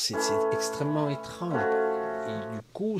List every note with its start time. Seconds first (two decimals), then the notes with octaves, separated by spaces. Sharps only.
0.13 E3 A3 C#4
1.50 F3 A3 C#4 F#4